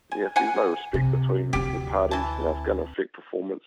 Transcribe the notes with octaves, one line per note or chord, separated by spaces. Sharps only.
G#5
F#5 G#5
C3
D2 C4 G4
E3 A5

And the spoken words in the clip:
Yeah, if there's no respect between the parties, you know, it's going to affect performance